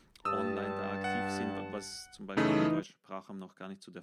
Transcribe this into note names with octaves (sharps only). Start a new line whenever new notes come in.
G2 A5 D#6 E6
F#5
F#2 C#3 E3 A3 D#4